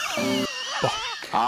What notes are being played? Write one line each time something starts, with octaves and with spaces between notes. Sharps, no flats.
A#2 G3 C4 D5